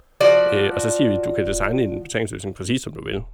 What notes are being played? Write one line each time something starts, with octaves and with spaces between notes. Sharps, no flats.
F3 F#4 D5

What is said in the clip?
Øh, og så siger vi, at du kan designe en betalingsløsning præcis som du vil.